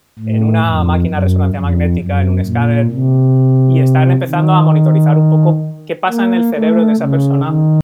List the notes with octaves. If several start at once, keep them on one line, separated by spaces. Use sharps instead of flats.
A2
F2
F#2
F2
F#2
A#2
C3
D#3
A#3
A3
C#3
D#3